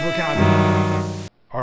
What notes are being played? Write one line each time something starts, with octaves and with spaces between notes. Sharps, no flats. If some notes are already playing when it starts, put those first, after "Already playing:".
Already playing: E4
G2 D#3 F#3